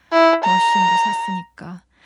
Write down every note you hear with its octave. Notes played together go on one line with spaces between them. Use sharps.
E4
A#5